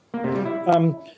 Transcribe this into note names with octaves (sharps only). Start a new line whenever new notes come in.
A#3
C3
G3
E4